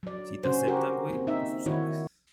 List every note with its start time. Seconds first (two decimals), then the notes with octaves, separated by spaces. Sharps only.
0.03 F#3 D5
0.44 C#3 C#4 F#4 C5
0.67 F#4 G4 A#4 C5
1.10 A#3 C4
1.27 D#4 E5
1.66 D#3 E4 F#4 C#5